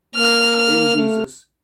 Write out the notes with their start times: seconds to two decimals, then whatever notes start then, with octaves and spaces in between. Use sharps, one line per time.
0.15 A#3 F6
0.56 F6
0.96 A3